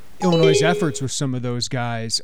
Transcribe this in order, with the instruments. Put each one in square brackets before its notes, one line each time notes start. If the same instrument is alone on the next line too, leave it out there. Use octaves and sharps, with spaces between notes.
[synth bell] G#5
B4
G4
G#4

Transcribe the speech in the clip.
Illinois' efforts with some of those guys.